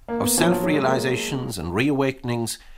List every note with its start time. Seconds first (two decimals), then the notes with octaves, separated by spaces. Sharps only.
0.09 A#3
0.21 B3
0.38 F3
0.42 F#3
0.52 F3
0.63 F#3
0.74 G#3
0.85 A#3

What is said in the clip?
of self realizations and reawakenings,